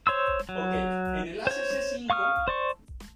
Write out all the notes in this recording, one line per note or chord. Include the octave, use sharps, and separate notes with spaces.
C5 C#5 C6 E6
F#3
C5 C#5
F5 C#6 D#6 F6
C5 D5 C#6